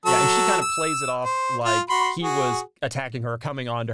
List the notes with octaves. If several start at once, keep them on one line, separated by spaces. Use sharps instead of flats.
F#3 A4 E6
E6
C5
F4
F#4 B5 C6
F#4 G#4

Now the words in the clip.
Yeah, and she kind of plays it off like he was attacking her, coming onto